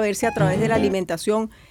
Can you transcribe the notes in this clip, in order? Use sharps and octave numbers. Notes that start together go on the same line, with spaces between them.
G#5
G2 B2 D#3
D3 G#3 A#3 B3
C4 C#4 D#4 F4 A4 D5